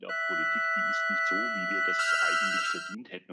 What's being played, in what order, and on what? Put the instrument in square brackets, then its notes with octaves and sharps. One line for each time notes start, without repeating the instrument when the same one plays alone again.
[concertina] E5 F#6
[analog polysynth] E6 F6 G6